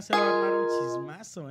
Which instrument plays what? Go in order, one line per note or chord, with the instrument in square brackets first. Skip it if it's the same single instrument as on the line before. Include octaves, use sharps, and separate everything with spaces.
[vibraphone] F4 D#5 C6 [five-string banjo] G#4 [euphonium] A#4